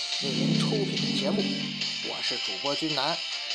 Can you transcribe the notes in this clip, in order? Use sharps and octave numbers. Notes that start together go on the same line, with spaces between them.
D#3 F#3 A3 C4
A5
D3 G3 A#3 C#4
G5